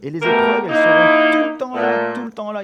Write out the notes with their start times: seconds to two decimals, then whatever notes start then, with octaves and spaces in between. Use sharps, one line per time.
0.22 B2 A3 G4 A#4
0.69 A#3 D#4 E4
1.74 A#2 A3